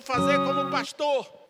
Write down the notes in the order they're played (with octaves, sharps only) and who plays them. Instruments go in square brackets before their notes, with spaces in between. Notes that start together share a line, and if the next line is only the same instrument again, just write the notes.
[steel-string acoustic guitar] C#3 F#3 [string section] C#4 [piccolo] D#6